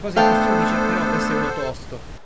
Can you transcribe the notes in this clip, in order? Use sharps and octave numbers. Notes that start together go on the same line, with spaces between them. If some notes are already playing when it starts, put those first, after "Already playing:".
A3 B3 D4 A4 C5 F5 G5 A5